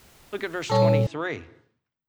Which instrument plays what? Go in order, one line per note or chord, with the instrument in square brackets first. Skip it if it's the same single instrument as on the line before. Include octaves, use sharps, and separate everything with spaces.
[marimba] A#2 G3 [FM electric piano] C#4 A4